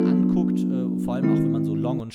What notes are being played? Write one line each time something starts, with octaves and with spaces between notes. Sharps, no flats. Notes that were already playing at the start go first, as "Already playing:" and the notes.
Already playing: F#3 B3 D4 F4 A4
D#3 G#3 C4 E4